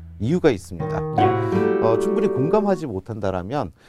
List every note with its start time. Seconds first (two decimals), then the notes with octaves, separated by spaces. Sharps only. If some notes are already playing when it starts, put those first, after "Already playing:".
0.80 D#3
1.18 A2 C3 E4 F#4 F5 F#5
1.52 G3 A3 A#3